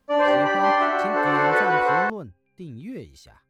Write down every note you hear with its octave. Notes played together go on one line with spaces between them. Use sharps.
D4 D5
C5
G4 D5
G4 B5
D4 C6
F#4 E5
D4
A4 C5
D5
F#4 C5
F#4 B4
F#4 B4
A4 C5